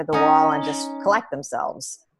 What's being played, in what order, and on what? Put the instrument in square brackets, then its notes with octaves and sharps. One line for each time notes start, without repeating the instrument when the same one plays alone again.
[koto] C#4 D#4